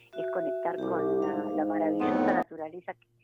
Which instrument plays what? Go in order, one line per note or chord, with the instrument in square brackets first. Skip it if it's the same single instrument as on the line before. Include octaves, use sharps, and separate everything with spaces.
[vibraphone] F#4 E5
[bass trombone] C2 [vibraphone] G4 D6
[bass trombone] G#2 [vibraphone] F5
[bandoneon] F2 A2 B3 [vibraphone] C6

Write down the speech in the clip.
es conectar con la, maravillosa naturaleza